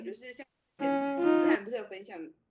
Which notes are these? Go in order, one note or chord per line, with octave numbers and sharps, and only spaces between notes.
C#4
D#4 F4